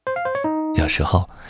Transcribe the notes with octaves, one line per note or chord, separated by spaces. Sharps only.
C5
F5
C5
C#5
D#4